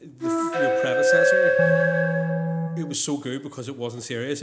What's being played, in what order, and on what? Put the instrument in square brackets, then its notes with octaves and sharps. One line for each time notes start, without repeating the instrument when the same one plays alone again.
[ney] E4
[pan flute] C5 [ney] F#5
[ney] C#5
[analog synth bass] E3